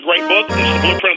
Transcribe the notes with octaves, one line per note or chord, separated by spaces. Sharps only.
D#4
F2 G3 A#3 A#5 G#6 D7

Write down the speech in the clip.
a great book. It's the blueprint